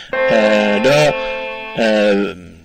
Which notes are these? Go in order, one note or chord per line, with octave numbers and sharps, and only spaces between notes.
A3 C4 C5